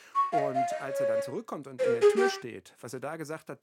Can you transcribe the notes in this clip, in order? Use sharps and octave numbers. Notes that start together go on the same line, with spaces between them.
C#6
F5
D#5
F5
D#5
C#5
C5
A#4
G#4
G4